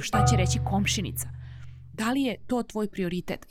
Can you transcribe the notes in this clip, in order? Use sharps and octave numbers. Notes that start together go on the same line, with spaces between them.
D#2 B2 D3 F#5 D#6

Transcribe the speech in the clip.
šta će reći komšinica. Da li je to tvoj prioritet?